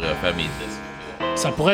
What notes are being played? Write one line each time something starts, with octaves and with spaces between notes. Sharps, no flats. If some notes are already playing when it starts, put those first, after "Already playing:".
C#2
E2 E4 C5